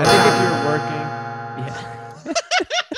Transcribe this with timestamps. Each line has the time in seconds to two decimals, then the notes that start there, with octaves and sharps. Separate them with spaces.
0.05 A#2 C#3 B3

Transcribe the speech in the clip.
or I think Italian if you're woman. working, yeah.